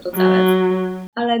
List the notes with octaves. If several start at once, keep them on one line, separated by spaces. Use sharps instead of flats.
F#3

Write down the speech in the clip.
to calec, ale